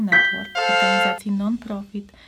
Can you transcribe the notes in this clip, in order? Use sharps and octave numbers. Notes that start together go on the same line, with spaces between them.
G6 B6
A4 C5 F5